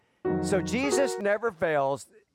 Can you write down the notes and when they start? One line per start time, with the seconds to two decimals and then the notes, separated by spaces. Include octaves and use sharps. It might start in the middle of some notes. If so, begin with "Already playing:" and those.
0.25 F2 D#3 F#3 F#4
0.83 G#4
0.91 F#4 A#4